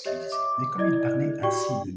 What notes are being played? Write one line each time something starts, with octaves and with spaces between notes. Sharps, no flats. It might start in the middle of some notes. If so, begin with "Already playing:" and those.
G4 C#5 D#5 E5
D6
E4 D5 D#5 G#6
F#4 G4 D5 G5 C#6